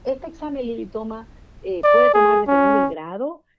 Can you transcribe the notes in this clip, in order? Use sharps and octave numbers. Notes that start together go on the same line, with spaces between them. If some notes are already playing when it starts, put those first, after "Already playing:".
D5
G#4
C#4